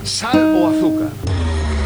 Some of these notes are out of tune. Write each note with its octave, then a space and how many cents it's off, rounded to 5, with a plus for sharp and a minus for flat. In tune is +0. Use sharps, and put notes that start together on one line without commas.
D#4 +15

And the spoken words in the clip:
¿Sal o azúcar?